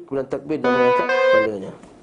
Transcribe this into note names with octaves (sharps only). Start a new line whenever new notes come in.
B3
C5